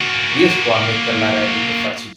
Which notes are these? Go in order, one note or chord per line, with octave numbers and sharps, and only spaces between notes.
A#3 F#4